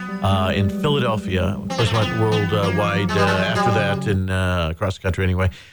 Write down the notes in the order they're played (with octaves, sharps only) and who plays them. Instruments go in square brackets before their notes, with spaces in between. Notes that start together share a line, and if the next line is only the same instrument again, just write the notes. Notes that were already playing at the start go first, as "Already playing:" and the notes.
Already playing: [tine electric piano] F#3 [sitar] B3
[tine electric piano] G3
G#3
G3
F#3
[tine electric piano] F3 [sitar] C4
[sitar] G#3
A3
A#3
[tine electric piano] F3 [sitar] B3
[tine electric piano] E3 [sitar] B3
[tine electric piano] F3 [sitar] A#3
[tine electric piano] F#3
[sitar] G#3
G3
[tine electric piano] F#3 [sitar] G#3
[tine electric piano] F#3 [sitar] G3
[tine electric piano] C#3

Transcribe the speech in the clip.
uh, in Philadelphia. Of course, went worldwide uh, after that and uh, across the country anyway.